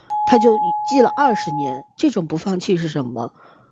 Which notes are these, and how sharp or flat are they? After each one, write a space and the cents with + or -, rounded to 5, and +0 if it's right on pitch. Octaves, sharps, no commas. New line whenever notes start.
G#5 +25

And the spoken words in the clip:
他就记了二十年。这种不放弃是什么？